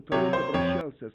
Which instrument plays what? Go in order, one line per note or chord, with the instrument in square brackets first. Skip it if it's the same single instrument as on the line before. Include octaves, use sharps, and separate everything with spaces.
[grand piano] C3 F#3 C#5
C5
F2 C#5